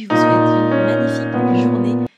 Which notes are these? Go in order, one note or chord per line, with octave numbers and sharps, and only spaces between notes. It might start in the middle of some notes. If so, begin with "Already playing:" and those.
A#2 D#4
C#4
A#2 B3